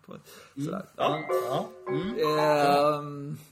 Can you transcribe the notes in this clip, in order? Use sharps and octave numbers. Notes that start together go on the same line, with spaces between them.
F5 F#5
F#4 G#4 C5 D#5 F5 D6
F#4 D5 G5
C6 C#6
D5 D#5 F5 G#5 A5 C#6